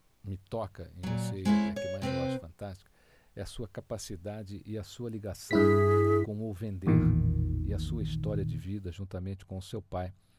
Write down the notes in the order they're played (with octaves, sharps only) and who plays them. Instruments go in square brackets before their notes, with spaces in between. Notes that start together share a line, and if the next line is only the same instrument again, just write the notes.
[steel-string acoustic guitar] A#2 F#3
G#3 C4 C#4 E4
C#5
C3 C4 B4 C5
[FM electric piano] G2 E4 B6 [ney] G#4
[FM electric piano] A1 E2 A#2 D#3